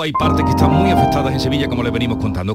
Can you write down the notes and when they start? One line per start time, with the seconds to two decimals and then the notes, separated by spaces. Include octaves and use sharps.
0.15 C6
0.22 F1 F2 D#3 G3 D#6
0.41 A#5
0.59 F1 F2 D#3 G3 G5
0.72 F5
0.85 F5
0.96 C2 C3 D#3 G5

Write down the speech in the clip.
Hay partes que están muy afectadas en Sevilla, como le venimos contando.